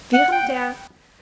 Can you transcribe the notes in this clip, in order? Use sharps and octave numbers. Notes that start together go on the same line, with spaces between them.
F#5
G5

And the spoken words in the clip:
Während der